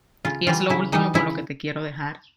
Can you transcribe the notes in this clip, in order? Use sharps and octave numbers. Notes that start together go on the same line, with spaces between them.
C#3 F4
E3 G3 F4
C#3 E4
E3 G3 D#4
C#3 E4